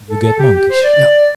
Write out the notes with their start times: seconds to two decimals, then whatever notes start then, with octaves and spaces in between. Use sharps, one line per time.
0.09 A4
0.23 A4
0.38 G4
0.54 G4
0.69 C5
0.83 D5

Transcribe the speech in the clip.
you get monkeys. Ja.